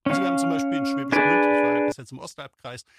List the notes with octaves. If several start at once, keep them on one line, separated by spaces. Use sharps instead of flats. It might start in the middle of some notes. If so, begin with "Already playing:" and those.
C#4 F5
D4 G#4 B4 D5